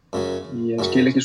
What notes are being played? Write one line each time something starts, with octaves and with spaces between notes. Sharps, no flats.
F#2 C#3 F#3
F#2 C#3 F#3